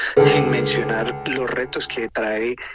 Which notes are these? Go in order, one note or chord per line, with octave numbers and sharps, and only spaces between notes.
C#2 D3 G#4 A4 B4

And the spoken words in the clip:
sin mencionar los retos que trae eh,